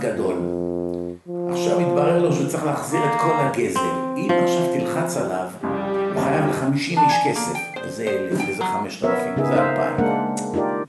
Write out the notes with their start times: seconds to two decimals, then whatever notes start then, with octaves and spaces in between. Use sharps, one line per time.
0.15 F2
1.28 F3
2.92 A#3
3.76 C4
4.29 F3
5.63 C2 F2 C#3 G3 G4
6.17 D#2 C4
6.96 D4
7.11 G#5
7.35 A#3
7.55 G5
7.76 C5
8.07 C5
8.40 G5
8.61 F#3
9.03 B3 A#4 C#5 E5
9.36 C#3 B3 D#4 G#4 E5
9.55 D#4 A#4 C5 E5 F5
9.98 G#3 A#3 D4 A#4 F#5
10.54 D#4 F4 G4 A#4 D5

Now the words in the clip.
גדול, עכשיו התברר לו שהוא צריך להחזיר את כל הגזל. אם עכשיו תלחץ עליו, הוא חייב לחמישים איש כסף, וזה אלף, וזה חמשת אלפים, וזה אלפיים. הוא